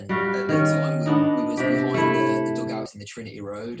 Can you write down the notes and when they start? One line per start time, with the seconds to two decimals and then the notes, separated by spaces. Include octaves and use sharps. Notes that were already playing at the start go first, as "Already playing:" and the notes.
0.09 G3 F#4 F5
0.49 D#3 C#4
1.06 B3 D4 D#4
1.57 C3 D4 G4
1.94 A3 E4